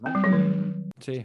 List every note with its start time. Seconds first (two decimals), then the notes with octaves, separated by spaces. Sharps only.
0.06 C4
0.15 G3
0.24 F#3
0.33 D#3